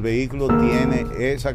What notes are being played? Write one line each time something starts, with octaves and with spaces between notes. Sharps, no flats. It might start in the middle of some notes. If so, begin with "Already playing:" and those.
D2 D3 E3 A#3 G#4 E6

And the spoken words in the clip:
vehículo tiene esa